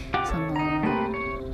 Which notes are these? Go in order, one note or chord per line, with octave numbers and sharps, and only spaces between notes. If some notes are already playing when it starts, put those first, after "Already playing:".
F4 G4 F#5 D6
A4 C#5
D#4 A#5
A3 A#3 C4 B4
C#5